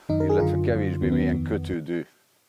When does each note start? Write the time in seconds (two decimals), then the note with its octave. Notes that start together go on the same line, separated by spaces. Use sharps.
0.09 F#2 D#3 D#4
0.20 A#4
0.30 G#4
0.40 F#2 D3 F4
0.71 F#2 D3
1.01 D#2 B3
1.05 D#3
1.12 B3
1.22 B3
1.32 F2 D#3